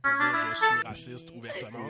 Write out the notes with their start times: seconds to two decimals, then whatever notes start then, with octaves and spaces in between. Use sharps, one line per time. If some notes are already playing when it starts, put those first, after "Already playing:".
0.05 C#4
0.20 D4
0.33 E4
0.62 A4